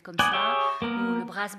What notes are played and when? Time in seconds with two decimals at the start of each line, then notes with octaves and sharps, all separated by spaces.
0.19 B3 D5 F#5 G#5
0.33 G4 G#4 C#5 E5 G5
0.82 A#3 B3 A#4